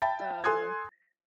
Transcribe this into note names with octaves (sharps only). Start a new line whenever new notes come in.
E5 G5 A5 B5 A6
A4 G#5 C6 D#6 F#6 G#6